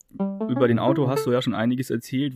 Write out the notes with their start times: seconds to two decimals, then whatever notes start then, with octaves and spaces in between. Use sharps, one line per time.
0.20 G3
0.41 A3
0.56 C#4
0.70 A#2
0.87 E4
1.03 C#3
1.16 A4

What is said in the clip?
über den Auto hast du ja schon einiges erzählt.